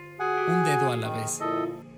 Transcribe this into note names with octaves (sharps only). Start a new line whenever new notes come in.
F#4 G#4 F#5 G#5
D#3
A#2 E4 A4 D#5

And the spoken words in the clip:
un dedo a la vez,